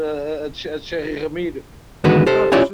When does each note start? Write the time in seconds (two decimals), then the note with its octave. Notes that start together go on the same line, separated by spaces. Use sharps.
2.04 E2 D3 D#3 G#3 F#4 B4
2.27 G4 A4 C5
2.52 C#4 E4 F4 G4 C#5 D5